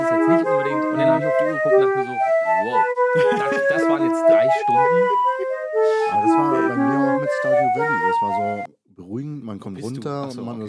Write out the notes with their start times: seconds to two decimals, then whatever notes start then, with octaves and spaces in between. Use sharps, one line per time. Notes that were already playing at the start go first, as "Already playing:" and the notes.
Already playing: E4
0.18 G#4
0.44 C5
0.69 D#4
0.94 E5
1.20 C5
1.45 D#5
1.70 G4
1.96 G5
2.20 E5
2.46 A5
2.71 B4
2.96 B4
3.21 G#4
3.46 C#5
3.73 E4
3.97 E4
4.23 E5
4.49 G#5
4.74 B4
4.99 B5
5.24 C5
5.50 D#5
5.74 A4
5.99 G#5
6.25 E4
6.51 G4
6.75 C#4
7.00 C5
7.25 D5
7.52 F#5
7.76 A#4
8.02 A#5
8.27 F5